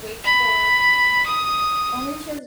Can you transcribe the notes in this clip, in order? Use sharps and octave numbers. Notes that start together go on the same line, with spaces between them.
B5
D#6